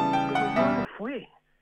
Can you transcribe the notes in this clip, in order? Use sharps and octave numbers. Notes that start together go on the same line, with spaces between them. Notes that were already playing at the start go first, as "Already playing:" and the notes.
Already playing: C#3 E3 G3 B3 A5
G5
F#5
E2 B2 G3 E5